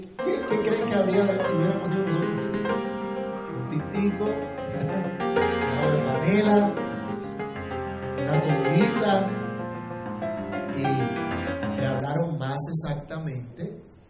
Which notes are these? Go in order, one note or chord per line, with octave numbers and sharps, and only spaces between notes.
A#3 C4 C5
C#4
C5
E3 A#3 A#4
E3
A#2 A#3 A#4
A#2
A#2 G#4
C4
C#5
G3 C4 C5
E3
G3
G3
E3
G#3
C3
G#3
C5
G3 A#3 A#4
C4
G3
C4
G3
E3
G3
F2
E3 G#4
C#3
C#4
C#4
C4
C#3
F3
F3
A#3 G4
F2 A#4
G#4
A#3
G#4
A#3
G3 C4 C5
A#2
A#2 A#3 A#4
G3
C4 C#4 C5
E3
A#3 C#4 A#4
G#2
G#3 G4
C#3
G#3 G#4
F2
C3 G4
G3
C3
C#4
F3 G#4
C#3 G4
C4 G#4
A#3 C4 A#4
G#3 C4 C5
A#2
A#2
A#2
F3
F3
F3
G#2
F3 E4 E5
G2
C#4 F4 F5
G2
E3 G4 G5
A#3
E3
F2
C#4
G#2
C#4